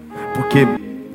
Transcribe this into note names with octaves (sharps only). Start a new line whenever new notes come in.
E1 G#4
E2 B2 A3